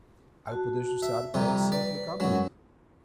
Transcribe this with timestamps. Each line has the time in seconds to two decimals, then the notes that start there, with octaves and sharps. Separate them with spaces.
0.48 F#4 A5
1.03 E5
1.34 F2 C3 G3 G5 A#5
1.72 B4 D5
2.20 F#2 F#3 G#3 C#4 F#5